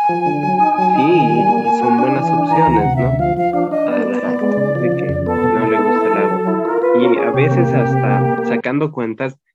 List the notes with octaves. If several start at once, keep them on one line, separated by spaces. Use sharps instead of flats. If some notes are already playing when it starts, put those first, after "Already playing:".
Already playing: G#5
F3
D3
F#3
D#4
F#3
D#4
D#3
G3
A#3
A#3
F#4
D4
E3
D4
E3 A#5
D2
F#5
C3
E5
D2
F3 F5
F3 F5
D4 F5
D4 D#5
B3 D5
B3
B3
G#3
C#3
F3
C#3
F2
B3 A4
B2
E4
B3
E4
F#3
F#3
E4
F4 A#4
F4 B4
C#4 A#4
C#4 G#4
C3 G4
A#3
C3
C3
A#3
A#3
A#3